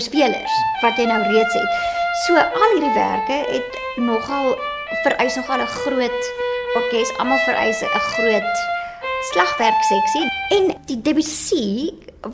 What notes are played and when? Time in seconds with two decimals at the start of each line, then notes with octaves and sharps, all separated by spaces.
0.16 G5
0.47 A5
0.76 G5
1.06 F5
1.94 F5
2.23 F5
2.53 B4
2.82 A4
3.12 A4
3.41 B4
3.71 C5
4.00 D5
4.30 C5
4.60 D5
4.89 E5
5.19 E5
5.48 D5
5.78 B4
6.07 B4
6.37 B4
6.67 B4
6.96 C5
7.25 E5
7.55 E5
7.84 D5
8.14 E5
8.44 F5
9.02 C5
9.33 D5
9.61 A5
10.21 G5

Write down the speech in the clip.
spelers wat jy nou reeds het. So al hierdie werke het nogal vereis nogal 'n groot orkes, almal vereis 'n groot slagwerk seksie en die Debussy